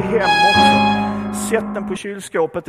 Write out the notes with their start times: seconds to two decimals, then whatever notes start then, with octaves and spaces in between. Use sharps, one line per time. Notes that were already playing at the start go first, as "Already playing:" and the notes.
Already playing: B1 B2 G3
0.23 G#5
0.55 G#1 G#2 G3 C#4